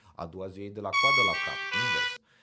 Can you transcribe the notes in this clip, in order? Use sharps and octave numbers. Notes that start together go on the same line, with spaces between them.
C#6
G4
B4